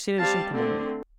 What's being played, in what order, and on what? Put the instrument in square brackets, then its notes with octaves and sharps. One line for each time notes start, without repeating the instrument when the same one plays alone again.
[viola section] G3 C4 F5 A5
D3 A3 C4